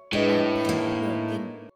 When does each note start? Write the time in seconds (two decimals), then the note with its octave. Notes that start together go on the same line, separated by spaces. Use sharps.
0.13 A2 G#3 D4 G4 B4 D#5
0.65 A#3 D#4